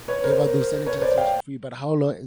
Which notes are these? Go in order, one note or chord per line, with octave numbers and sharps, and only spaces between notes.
B4 C#5
A#4 C5
B4 C#5
C5 D5
F5 G5